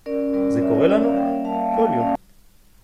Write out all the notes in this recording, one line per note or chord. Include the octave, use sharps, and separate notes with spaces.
C#4 A#4 D5
G3 A#4 D5
C#4 C#5 E5
A#4 D5
G3 C#5 E5
D5 F5
A#3 E5 G5
G3 F5 A5
A#3 E5 G5
C#4 D5 F5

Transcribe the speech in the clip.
זה קורה לנו כל יום.